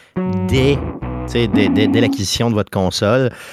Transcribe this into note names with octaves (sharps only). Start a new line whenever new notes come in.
F#3
A1 D#2
B1
A3 B3 C#4 D4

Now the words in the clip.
dès dès, l'acquisition de votre console.